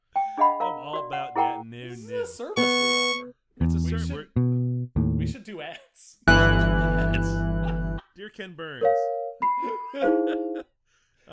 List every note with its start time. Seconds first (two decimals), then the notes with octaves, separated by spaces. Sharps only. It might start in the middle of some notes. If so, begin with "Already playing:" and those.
0.16 G5
0.38 D4 G#4 D#5 F5 F#5 B5
0.60 A#4 F5 A#5
0.93 F#4 D5
1.13 F#5
1.36 E4 G#4 A#4 F#5 G5 A#5
2.57 B3 C#6
3.61 E2
4.36 B2
4.96 D#2 A2
6.27 G1 E3 F#6
8.81 A#4 C#5 F5
9.42 B5 C7
10.02 D#4 E4 G#4 C5 F5